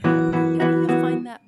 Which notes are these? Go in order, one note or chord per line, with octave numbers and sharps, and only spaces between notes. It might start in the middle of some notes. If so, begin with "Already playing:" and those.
F#2 E3 B3 F#4
F#2 E3 B3 F#4
F#2 E3 B3 F#4
F#2 E3 B3 F#4